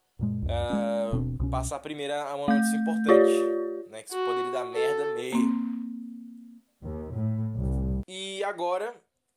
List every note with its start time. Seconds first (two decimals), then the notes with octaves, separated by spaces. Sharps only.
0.19 F#2 A#2 G#3
0.42 C#2 F#2
0.70 G#3 C#4
1.12 D#1 B2 C4 D4
1.39 C2 B2 C#4
2.48 A3 G6
3.09 F4 G4 C#5 D5
4.12 F#4
4.74 A4
5.32 A#3 C4
6.83 D#2
7.14 A2
7.56 C2